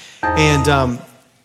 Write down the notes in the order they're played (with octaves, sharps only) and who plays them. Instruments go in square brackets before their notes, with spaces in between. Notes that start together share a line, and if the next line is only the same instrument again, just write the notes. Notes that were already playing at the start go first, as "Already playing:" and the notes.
[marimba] E2 C5 A6 [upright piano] G#2 E4 [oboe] D#5 [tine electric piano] A5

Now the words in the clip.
And, um,